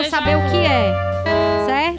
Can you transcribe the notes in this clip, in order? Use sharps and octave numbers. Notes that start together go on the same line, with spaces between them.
F#2 G4 D5
F5
G#3 E4